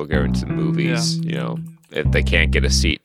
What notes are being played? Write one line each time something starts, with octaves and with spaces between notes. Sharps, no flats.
B1
E3
C2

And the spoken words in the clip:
are going to the movies, you know, if they can't get a seat